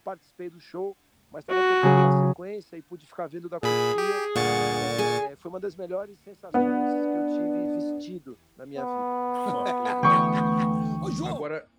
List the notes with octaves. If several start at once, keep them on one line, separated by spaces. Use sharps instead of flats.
F#4
C#3 F#3 G#4
A#2 G#4 B5
G4
D2 G2 A#2 F#5 C#6 A6
G#4 G#5
B3 D4
B3
D2 E3 A3 G5 C#6 D#6